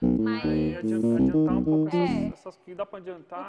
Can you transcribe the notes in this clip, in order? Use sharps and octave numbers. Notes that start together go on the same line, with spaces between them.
B1
A2
D#2
A2
A#2
C2
D#3
B1
D#3
F3
E1